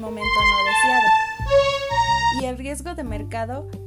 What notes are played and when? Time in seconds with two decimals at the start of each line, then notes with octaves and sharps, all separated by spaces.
0.19 C6
0.64 A5
1.45 C#5
1.88 A#5